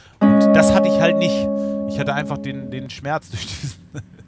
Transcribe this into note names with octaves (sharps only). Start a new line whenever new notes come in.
G#3 C#4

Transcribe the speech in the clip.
Und das hatte ich halt nicht. Ich hatte einfach den, den Schmerz durch diesen,